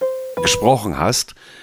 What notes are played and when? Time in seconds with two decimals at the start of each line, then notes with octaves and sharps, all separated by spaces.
0.01 C5
0.37 B4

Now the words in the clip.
gesprochen hast,